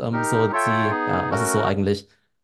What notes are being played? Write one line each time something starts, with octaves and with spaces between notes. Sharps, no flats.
D#4 G4 A#4
F4 A4 C#5 E5 G5
B3 D#4 G#4
A3 C#4 F#4 A#4